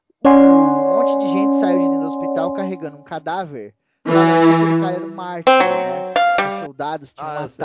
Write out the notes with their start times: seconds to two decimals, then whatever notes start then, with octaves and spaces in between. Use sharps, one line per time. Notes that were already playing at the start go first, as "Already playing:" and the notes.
0.25 C#4 C#5 D5 F#5 G#5 C6
4.07 E3
5.47 C4
5.60 F#3
6.16 F5
6.38 G3